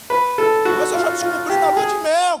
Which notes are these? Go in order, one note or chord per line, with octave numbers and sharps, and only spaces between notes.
B4
A4
F#4
F4
F4
G4
G#4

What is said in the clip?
Mas eu já descobri na lua de mel